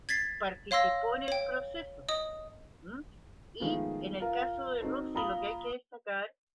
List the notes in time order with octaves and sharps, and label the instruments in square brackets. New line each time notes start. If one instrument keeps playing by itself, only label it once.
[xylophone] G#6 A6 B6 C7
C#5 F5 C6 E6 A#6
C#5 G5
D#5 D#6
[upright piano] D#3 F3 G#3 A3 B3 F4
F4 A#4
C4 D#4 F#4 A4 C5
A#3 F4 A#5 B5 D#6 G7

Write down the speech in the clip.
participó en el proceso. Y en el caso de Rosy, lo que hay que destacar